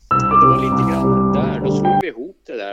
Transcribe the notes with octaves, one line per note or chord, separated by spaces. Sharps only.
C2 E6
D6
C3 G3
C2
C3 G3
D2
D3 G3
G5